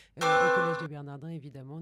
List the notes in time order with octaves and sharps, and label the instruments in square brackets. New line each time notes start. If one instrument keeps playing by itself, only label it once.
[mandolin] A3 C4 D6 [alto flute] B4